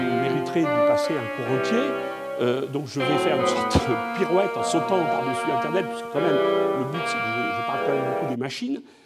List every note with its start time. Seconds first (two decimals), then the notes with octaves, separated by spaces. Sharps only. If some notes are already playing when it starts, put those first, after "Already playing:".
Already playing: C3 F3
0.63 D4
1.02 C#4
1.41 C3 E3 G3
2.99 A2 F#3 C4
3.39 B3
3.78 A#3
4.57 B2 F#3
6.15 C#3 E3 G3
6.94 A#3
7.73 C#3 E3 G3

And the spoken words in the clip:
mériterait d'y passer un cours entier. Euh, donc, je vais faire une sorte de pirouette en sautant par-dessus Internet, puisque, quand même, le but, c'est que je, parle quand même beaucoup des machines.